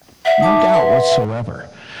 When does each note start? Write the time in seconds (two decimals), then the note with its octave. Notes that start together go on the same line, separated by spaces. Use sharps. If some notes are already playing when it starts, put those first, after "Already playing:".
0.25 E5 F#5
0.41 D#4 A5 D6
0.60 A5
0.74 B4 F#5 C6